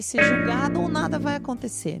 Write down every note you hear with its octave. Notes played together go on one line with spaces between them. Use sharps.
A#1 A2 F3 C#4 D#4 D5